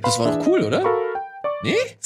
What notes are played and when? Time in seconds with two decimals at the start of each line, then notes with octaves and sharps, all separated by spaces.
0.04 B4 F5 B5 C6
0.25 E3 D4 G#4 E5
0.46 D#5
0.84 F#4 A4 A#4 F5 B5 C#6
1.15 G5
1.44 D5 C#6 D6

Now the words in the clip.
Das war doch cool, oder? Nee?